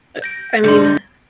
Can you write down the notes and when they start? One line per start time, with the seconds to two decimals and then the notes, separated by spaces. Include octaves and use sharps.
0.22 G6 A#6 D7
0.64 G#2 D3 G3 D#4 C6 G6 C#7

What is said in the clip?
I mean